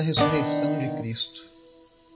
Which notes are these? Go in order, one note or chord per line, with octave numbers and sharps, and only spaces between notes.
D#3 B3 D4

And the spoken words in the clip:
ressurreição de Cristo.